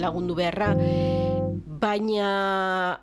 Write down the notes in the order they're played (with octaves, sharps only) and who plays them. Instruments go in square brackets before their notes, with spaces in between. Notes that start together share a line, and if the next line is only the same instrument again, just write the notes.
[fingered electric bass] G2 D#3 F3 [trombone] C4